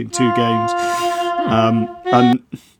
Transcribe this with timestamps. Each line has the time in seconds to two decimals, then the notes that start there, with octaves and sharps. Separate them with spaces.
0.13 F4
2.06 F#4